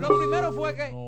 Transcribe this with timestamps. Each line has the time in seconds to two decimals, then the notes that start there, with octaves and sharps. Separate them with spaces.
0.10 G#4